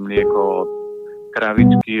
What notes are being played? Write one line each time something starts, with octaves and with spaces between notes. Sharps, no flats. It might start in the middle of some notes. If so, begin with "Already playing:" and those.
G#4
B2 G3 B3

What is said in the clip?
mlieko od kravičky